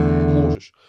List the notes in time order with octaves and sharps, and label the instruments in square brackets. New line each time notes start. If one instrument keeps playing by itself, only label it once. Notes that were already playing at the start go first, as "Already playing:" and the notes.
Already playing: [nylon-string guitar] E2 D3 A3